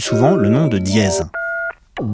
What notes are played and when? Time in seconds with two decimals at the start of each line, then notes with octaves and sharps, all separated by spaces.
0.05 E4 F4 G4 C#5 D#5
0.51 A3
0.88 D5 E5 A#5
1.04 G4 F#5